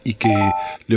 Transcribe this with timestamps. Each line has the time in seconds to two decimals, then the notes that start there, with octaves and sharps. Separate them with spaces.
0.24 G5
0.30 D#5
0.35 E6
0.41 A5
0.47 G5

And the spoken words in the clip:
y que le